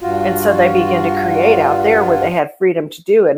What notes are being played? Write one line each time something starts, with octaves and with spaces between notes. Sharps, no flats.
G2 F4 F#4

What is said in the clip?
And so they began to create out there where they had freedom to do it